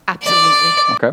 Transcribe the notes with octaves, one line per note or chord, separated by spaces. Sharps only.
D5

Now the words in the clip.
Absolutely. Okay.